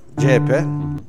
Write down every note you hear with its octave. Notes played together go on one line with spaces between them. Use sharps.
D3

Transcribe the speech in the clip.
CHP